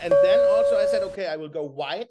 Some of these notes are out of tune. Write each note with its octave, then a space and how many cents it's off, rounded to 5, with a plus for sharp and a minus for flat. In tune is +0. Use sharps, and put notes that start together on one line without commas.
C#5 +30